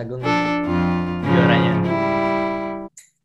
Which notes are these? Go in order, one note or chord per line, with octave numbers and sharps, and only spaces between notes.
F3 D4 A4
F2 F4
G#2 C#3 F3
G3 E4